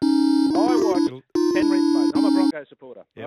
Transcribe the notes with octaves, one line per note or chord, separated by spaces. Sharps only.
C#4 D#4
D#4
D4 E4
D#4 F4
G4
E4 F#4
D4 E4
D#4 F4
D#4
D4 E4
C#4 D#4